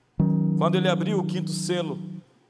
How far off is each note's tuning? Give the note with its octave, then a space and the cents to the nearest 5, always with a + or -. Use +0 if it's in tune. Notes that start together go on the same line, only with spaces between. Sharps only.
D#3 +20 F#3 +0 C#4 +5